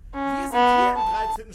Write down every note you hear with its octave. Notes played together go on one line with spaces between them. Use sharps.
C#4
B3
A5